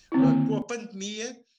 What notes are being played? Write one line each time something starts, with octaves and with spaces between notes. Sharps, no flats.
D3 D#3 A#3 C4 E4